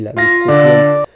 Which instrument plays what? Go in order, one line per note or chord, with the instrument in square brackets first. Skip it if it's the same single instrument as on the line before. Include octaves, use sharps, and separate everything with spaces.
[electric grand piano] F4 F5 A#6
[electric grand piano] D3 [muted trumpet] D5